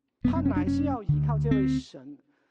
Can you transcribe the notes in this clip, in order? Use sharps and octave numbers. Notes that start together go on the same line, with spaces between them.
F#1 E2 C3 B3
C4
C#4
D4
C#4
D3
D2
C4